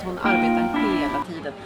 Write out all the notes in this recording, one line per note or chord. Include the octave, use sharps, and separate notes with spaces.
A#3 D#4 F4 G5
D4 E4